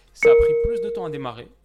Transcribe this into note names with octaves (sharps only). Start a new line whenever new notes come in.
A#4 C#7